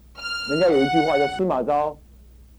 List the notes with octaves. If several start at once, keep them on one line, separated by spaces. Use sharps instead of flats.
F6
F#5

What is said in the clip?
人家有一句话叫“司马昭